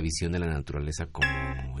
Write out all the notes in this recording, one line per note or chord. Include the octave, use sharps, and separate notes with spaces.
C4 C#4 G#6 E7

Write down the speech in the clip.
visión de la naturaleza como